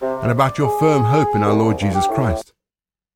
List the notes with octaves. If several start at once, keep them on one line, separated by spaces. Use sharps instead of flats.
C3
D5
G#4
C2
G2
G4
A2